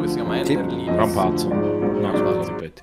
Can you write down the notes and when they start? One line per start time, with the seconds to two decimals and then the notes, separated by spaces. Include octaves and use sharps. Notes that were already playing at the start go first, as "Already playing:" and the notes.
Already playing: D2 D3 F3
0.25 F#1 F#2 F3
0.55 F#1 F#2 F3
0.87 F#1 F2 F3 D#5
1.19 D2 D3 F3
1.51 G#1 G#2 F3 D5
1.82 A#1 G#2 F#3
2.13 G#1 G#2 F#3 D5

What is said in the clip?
che si chiama Sì. Ender Lilies. Gran pazzo. No, Gran scusa, pazzo. ripeti.